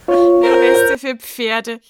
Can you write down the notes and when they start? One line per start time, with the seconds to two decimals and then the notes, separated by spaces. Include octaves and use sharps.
0.08 F4 C#5
0.43 A#4 C5